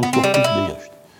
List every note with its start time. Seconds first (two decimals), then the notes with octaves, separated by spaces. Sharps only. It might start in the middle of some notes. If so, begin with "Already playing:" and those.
0.03 B3
0.13 C4
0.24 G3
0.34 G3
0.44 E4